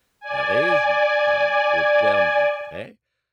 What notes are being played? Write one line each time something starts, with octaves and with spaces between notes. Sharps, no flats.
D5 G#5